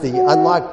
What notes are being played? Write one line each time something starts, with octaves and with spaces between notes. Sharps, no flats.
F#4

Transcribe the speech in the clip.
the unlock